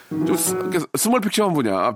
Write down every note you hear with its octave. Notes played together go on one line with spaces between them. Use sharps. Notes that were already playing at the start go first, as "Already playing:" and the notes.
D#3
E3
F#3